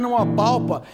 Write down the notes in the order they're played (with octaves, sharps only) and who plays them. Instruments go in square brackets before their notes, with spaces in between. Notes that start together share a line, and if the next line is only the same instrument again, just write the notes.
[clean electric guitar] A#2 D3 E3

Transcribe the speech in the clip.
não apalpa.